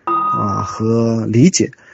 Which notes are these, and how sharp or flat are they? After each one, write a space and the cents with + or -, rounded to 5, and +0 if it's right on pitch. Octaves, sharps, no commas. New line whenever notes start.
B5 -15 D#6 +0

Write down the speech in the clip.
啊和理解